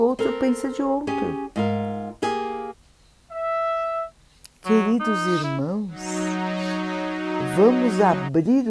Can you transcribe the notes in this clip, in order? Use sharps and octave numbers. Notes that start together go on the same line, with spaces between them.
C4 A4 A#4
C#4 G4 G#4
G#2 F4 A#4
A#3 G4 G#4
E5
F#3
D#4
E4
F#3 D#4